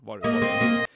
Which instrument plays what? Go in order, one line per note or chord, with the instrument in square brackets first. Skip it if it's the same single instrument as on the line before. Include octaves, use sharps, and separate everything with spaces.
[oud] A#3 [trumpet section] D#5
[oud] C4
A#3